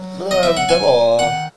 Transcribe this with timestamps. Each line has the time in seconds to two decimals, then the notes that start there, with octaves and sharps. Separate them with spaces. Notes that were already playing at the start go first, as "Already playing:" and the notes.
Already playing: F#3
0.31 D#5
0.43 E5
0.57 F#5
0.69 G#5
1.19 D#3 F#5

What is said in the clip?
Men det, det var